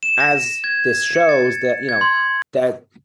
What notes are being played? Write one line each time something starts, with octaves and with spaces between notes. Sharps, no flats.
E7
A#6
G#6
C#7
A6
G#6
C6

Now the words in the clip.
as this shows that, you know, that